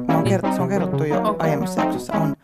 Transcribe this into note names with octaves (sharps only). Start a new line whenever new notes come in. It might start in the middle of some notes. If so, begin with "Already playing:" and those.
Already playing: B2
G3 A#3 C#4 E4
A#2
G3 C4 D#4
C3
D#3 F#3
C#3
F#3 A#3 D#4
E3
G3 A#3
F#3
A3 C4 D#4
B2
G#3 C#4 E4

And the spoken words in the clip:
Mä oon Niin. kert- se on kerrottu jo Onko? aiemmassa jaksossa, on.